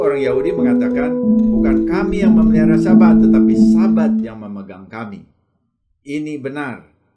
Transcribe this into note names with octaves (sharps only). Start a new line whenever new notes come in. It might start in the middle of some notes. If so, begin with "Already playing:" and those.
Already playing: G#4
B4
B3
B4
A3
E4
F#3
A3
E3
A3
E4
A3